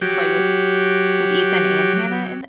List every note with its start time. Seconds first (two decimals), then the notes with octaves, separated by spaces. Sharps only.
0.01 F#3 G4